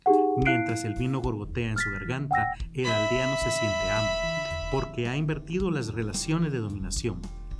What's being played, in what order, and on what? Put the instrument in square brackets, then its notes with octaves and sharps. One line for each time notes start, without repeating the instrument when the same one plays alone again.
[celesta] D#4 G4 G#4 F#5
E4 F5 F#6 C7 D7
F6 A6 B6
F#5 G5 E6 A#6
[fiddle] E5 B5